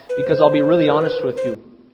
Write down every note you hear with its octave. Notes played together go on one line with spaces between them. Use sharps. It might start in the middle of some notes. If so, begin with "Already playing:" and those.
B4
C5
A#4
B4
C5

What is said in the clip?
because I'll be really honest with you.